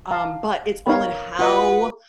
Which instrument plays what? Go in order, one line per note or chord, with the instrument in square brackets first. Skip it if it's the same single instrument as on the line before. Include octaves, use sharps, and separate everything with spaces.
[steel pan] F5 A5 A#5
[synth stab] B3 D#4 [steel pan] A#4 C#5 F5
[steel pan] F4 F#4 D#5 [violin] B4 [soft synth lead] F#5